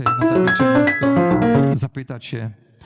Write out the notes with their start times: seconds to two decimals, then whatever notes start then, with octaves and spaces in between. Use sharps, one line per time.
0.06 E6
0.21 E4
0.35 F#3
0.47 G#6
0.60 C4
0.75 D4
0.87 B6
1.03 C#4
1.16 F3
1.30 B1
1.42 A#3
1.55 C#3